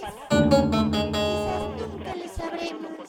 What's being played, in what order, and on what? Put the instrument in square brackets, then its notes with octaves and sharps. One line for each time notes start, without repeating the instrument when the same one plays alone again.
[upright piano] F1 D#2 D3 [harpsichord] D4
[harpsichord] C#4
A3
G#3
G#3